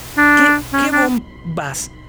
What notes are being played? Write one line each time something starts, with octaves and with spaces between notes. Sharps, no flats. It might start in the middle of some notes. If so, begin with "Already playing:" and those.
D4
C#4
D4